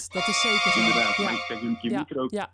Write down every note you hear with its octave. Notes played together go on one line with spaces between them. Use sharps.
C5 D#5 F5 C#6 D6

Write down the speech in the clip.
Ja, dat is zeker zo. Inderdaad. Ja. Maar kijk, je, je Ja, moet er ook, ja.